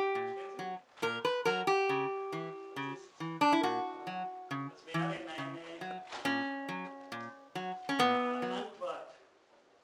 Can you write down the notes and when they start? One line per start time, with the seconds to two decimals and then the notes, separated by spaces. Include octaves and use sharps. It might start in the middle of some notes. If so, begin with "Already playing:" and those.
Already playing: G4
0.15 A#2
0.59 F#3
1.02 A#2 A#4
1.25 B4
1.45 F#3 A#4
1.67 G4
1.89 C#3
2.32 E3
2.76 C#3
3.20 E3
3.41 D4
3.53 E4
3.63 A#2 F#4
4.07 F#3
4.51 C#3
4.94 E3
5.38 C#3
5.81 F#3
6.25 A#2 C#4
6.69 F#3
7.12 A#2
7.55 F#3
7.89 C#4
7.99 A#2 B3
8.42 F#3